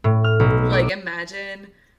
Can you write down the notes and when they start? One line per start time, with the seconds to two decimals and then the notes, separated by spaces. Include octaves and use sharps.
0.04 A2
0.24 F6
0.40 B1
0.73 D6